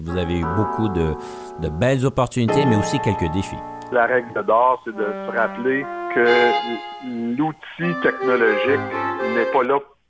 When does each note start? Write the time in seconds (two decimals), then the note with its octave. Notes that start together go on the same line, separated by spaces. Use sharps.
0.08 C4 C#4 G#4
0.42 F#3 A3 B3 G4
2.48 A#1 G#4 A4 D#5
4.93 G3
5.82 F4
6.25 G#4 F5
7.82 C4 D5
8.20 G4
8.45 G#4 C5
8.68 G#2 G#3 C4 G4
8.92 C#4 F4 A4
9.19 G4 C5